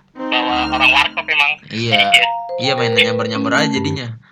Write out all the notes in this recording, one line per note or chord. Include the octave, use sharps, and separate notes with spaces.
C4 D#4 C5
D2 F6
F5
F5
A#5
C5
G5
A#4
B4
B4
C#4
A3
G2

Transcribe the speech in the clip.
bawa orang warkop emang. iya, sedikit. iya main nyamber nyamber aja jadinya.